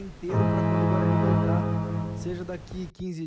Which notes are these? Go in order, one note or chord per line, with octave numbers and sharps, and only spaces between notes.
G#2 E3